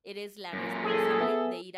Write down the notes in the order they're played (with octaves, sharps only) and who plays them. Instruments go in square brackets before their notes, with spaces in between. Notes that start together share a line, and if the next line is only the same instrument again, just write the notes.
[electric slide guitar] F#2 A#2
[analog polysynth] G#4 [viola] A4
[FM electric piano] B3 E5